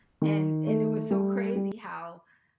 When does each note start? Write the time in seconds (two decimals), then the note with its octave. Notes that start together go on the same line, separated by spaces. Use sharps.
0.22 D#3
0.67 A3
1.11 G3
1.56 G3